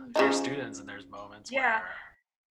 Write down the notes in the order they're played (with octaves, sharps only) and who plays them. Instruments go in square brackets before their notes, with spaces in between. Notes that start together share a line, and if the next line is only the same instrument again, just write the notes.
[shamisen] C#3 F3 D#4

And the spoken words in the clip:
your students, and there's moments Yeah. where